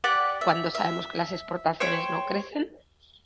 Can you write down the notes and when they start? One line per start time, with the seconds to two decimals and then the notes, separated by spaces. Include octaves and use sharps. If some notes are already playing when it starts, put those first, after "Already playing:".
0.04 G4 D5 F#5 D6
0.41 E5
0.75 E5
1.80 C5 C#5 G5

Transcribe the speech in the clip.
cuando sabemos que las exportaciones no crecen?